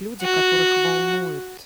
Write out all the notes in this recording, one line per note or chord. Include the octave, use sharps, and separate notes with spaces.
F#4